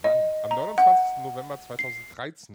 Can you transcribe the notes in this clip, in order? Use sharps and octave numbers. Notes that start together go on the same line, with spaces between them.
D#5
A#5
F#5
C7